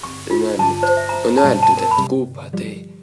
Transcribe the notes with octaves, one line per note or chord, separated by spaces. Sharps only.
C#6
F4
A5
C5
E5
A#5
A5
A5
A#4
B5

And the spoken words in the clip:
on öelnud, on öeldud, et Kuuba tee